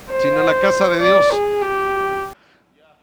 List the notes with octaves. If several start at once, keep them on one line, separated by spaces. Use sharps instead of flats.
C5
D5
G#4
G4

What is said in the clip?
sino en la casa de Dios,